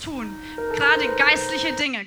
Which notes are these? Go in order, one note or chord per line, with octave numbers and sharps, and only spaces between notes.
D#4
A#4
A4
A#4
C5
B4
B4
C5